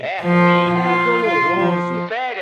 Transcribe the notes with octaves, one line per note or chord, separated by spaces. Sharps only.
F3
F4
F4
F3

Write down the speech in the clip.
É ruim. é doloroso, Fere